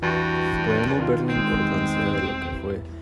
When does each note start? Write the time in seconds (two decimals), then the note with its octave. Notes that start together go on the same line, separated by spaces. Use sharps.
0.02 G2 E3 F#4
0.99 D#3 F4
1.29 G#3 C4